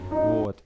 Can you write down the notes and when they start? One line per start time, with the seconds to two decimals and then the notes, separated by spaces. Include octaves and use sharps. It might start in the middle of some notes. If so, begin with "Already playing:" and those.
Already playing: F#2
0.11 D#4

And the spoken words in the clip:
Вот.